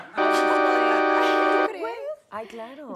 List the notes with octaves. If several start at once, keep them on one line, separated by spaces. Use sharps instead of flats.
D#4 F#4 G4 D5